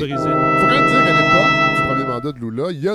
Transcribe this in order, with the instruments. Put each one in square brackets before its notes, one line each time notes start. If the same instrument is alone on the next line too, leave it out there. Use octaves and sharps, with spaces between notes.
[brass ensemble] C#2 C3 D#3 [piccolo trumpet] E5